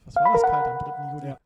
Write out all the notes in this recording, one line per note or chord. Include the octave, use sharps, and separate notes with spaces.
F5
B5
A#4
F#5